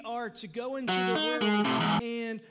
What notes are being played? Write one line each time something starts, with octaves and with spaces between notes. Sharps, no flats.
F#3
D#4
G#3
A2 C3
E2 G#2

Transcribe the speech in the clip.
are to go into the world and